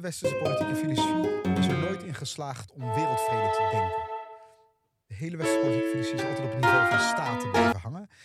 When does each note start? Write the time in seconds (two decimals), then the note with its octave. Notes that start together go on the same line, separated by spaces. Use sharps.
0.24 C5
0.45 D#5
0.61 D#4
0.98 D#4
1.24 G#4
1.45 F#2
1.56 F#2
1.69 F3
2.84 A4 E5
5.42 E4 A4 C#5
6.19 G4
6.63 F4 G4 A#5
6.91 A#3 D#5
7.26 B3
7.54 A#3 E4 F4 A#4 G#5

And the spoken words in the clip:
westerse politieke filosofie is er nooit in geslaagd om wereldvrede te denken. De hele westerse politieke filosofie is altijd op het niveau van staten blijven hangen.